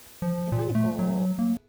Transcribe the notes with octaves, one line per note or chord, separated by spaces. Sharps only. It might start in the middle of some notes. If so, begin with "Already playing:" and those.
F3
A#2
A3
F#3
A#3